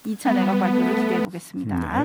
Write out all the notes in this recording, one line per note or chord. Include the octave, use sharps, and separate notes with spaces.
G3 B3
A3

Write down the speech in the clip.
2차 내각 발표를 기대해 보겠습니다.